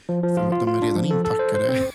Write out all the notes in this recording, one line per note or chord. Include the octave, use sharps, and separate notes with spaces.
F3
F3
F4
F4
F4
D4
F3
A4
A4
C5
C5
C4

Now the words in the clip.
för de är redan inpackade.